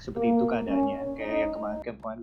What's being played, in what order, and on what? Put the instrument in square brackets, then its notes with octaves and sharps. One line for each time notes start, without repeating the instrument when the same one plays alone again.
[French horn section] A#3
C#4
D#4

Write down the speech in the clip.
seperti itu keadaannya. Kayak yang kemarin kemarin